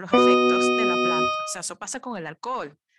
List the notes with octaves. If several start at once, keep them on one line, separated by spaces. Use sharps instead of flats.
B3 F#4 D#5